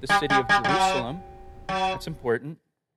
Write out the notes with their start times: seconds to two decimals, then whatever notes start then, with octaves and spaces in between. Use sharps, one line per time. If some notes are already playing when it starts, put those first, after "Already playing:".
0.09 G3
0.30 G3
0.49 G3
0.64 G3
0.68 F#3
1.69 F#3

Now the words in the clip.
the city of Jerusalem. That's important.